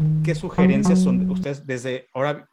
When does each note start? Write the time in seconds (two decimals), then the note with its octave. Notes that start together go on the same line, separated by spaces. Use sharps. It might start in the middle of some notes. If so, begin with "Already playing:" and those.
Already playing: D#3
0.58 F#3
0.71 G#3
0.85 F#3